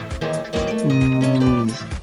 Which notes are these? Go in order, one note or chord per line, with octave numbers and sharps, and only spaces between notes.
D#2 D#3 E3 E4 G#4
D#3 E3 F#3 G3 A#3 B3
A3
D#5
B2 C#4 E4
G4 B4 D5